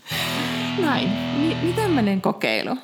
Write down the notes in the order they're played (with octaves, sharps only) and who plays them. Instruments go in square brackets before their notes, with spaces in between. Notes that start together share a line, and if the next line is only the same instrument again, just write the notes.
[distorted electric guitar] E2 B2